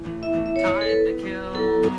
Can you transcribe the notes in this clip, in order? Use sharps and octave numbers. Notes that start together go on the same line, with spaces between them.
B3 E4 E5
E5
C#5
A4
B4
F#3 B3 E4 A4